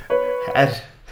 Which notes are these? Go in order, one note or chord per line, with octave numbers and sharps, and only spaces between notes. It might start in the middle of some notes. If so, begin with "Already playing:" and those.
B4 C#5